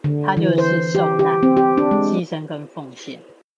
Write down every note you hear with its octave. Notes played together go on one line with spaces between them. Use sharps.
D3
E3
C5
G4
G4
C4
G4
D4
G#3